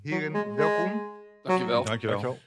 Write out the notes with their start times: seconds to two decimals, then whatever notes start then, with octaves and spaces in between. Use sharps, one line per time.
0.11 F#3
0.34 G#3
0.57 G#3
1.49 F#3